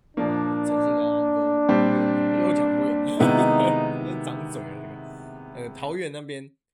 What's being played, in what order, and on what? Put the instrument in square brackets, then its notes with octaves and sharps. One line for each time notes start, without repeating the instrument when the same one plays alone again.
[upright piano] A#2 F3 A#3 [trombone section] D4
[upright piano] A#2 G3 C4
[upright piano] C3 D#3 G#3 B3 E4 [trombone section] D#4